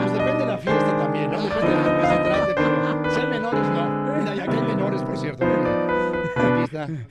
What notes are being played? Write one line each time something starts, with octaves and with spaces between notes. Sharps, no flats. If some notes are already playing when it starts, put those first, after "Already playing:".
Already playing: B2 G3 D4
D#5
D#3 G#3 D4 C5
D5
D3 F3 B3 D#4 D#5
D#5
F5
D#5
D#5
D5
D#3 B3 D4 C5
B4
D3 G#3 C4
C3 D#3 G3 B3
F3 B3 D#4 C5
D5
B4
B4
B2 B3 D4 B4